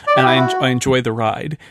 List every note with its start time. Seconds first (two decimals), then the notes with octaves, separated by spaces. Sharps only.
0.07 D5
0.16 G4
0.26 E4
0.35 F#4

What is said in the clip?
and I en- I enjoy the ride.